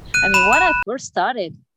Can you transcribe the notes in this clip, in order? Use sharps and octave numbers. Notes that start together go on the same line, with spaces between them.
F#6 D#7
B5 E7
F#6 E7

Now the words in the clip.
I mean when i first started